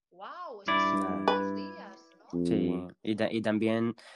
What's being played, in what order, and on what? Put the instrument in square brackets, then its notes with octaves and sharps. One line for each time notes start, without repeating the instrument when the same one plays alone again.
[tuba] G2 [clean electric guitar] E4 D5
[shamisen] B4
[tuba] F2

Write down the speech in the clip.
¡Wow! Es que son muchos días, ¿no? Sí, y, y, también